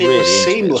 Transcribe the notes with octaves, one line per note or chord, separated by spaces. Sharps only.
C5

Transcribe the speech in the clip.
It really was into seamless.